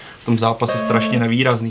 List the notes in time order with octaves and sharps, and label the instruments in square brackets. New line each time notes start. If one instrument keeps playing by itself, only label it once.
[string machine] A3 [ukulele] C5 D#5 [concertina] C#5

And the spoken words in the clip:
v tom zápase strašně nevýrazný.